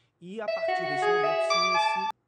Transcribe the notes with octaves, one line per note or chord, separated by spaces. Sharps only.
E5
F#4
F#4
G#4
E5
D6
A5